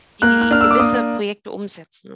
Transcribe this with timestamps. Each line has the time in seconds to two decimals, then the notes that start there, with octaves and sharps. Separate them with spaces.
0.22 A#3 F#6
0.41 F#6
0.51 D4 F6
0.61 E6
0.71 D6
0.80 A#3 D#6